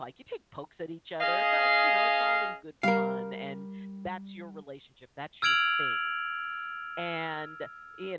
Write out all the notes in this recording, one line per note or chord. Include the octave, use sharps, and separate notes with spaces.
C#4 G#4 D#5 F5
G3 A#4 F5
E6 F6 G#6 D7 F7 F#7